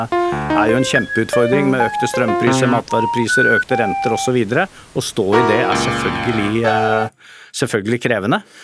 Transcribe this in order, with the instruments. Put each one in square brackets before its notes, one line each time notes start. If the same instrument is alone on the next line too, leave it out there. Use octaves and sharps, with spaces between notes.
[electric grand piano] F4
D2
D#4
C5
G#6
D5
G3
G#5
C5
F4
C3
[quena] A#5
F#6
G5
[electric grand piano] E4 F#4 A#4 A#5 D6
C#2 A#2
A4 C#5 F#5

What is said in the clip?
er jo en kjempeutfordring med økte strømpriser, matvarepriser, økte renter osv. Å stå i det er selvfølgelig eh, selvfølgelig krevende.